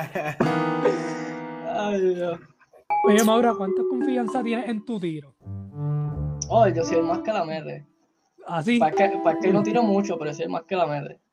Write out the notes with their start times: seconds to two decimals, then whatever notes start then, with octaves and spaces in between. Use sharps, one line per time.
0.42 D#3 E3 A#3 B3
2.90 G#5
3.04 G4
3.50 D6
3.67 F#4
4.01 D4
4.28 C6
5.42 G2
5.75 D3
6.13 D2
6.50 B2
6.83 D4 E4
8.92 E4 G4 G5